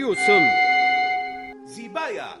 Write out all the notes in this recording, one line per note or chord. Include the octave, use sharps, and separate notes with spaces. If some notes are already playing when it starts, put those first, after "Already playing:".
F#5 C7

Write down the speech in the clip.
يسم زبايا